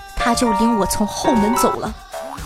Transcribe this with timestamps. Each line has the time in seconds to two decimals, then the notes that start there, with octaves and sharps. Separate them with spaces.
0.20 D5 F5 D6 A6 C7
0.46 A#5
1.24 F#4 G4 C#5 A5 A#5
1.53 B5 E6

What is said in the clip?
他就领我从后门走了。